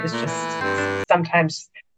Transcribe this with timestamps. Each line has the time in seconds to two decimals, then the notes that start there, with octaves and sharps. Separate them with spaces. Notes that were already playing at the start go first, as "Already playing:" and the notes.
Already playing: A3
0.10 A#2
0.27 E3
0.61 G2 C4
0.77 D4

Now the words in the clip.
Is just sometimes